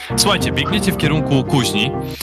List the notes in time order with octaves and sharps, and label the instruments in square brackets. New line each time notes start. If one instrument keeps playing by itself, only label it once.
[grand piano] C2 A#2
F2 C3 D#3
C2 A#2 F3
G3
G3
C2 C3 D#3 A#3
C4
G2 D#3 D#4
F4
G2 D#3 G4
G4
F4
C3 D#3 G4